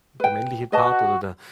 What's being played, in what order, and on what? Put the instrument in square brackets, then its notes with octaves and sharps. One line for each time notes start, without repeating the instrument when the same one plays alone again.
[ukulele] B4 G5
[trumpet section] F#4 [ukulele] B4 D#5 A5